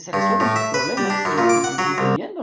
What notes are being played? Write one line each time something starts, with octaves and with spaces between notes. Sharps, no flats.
G2
A2
E5
B4
G3
D4
F#2
A#2
D6
F#5
F#3
C2